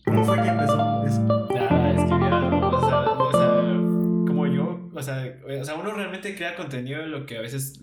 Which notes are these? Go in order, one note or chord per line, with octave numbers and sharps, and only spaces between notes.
A2 G3 G4
A4
D5
F5
F5
F5
D5
F5
D5
G4
G4
F2 C3 F3 A3 D4
D4
D4
F4
G4
F4
C4
D4
G4
C5
A4
D5
A4
C5
F3 A3 D5